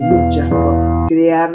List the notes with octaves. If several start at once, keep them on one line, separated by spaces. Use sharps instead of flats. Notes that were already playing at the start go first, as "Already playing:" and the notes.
Already playing: B2 F5
E2
E2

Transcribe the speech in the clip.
luchas por crear